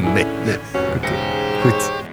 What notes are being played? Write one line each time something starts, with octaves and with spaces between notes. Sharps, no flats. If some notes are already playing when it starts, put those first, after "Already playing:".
D3 E4 G#4
F1 C#4 F#4
G#2 C#3 G4 A#6 C#7
C#5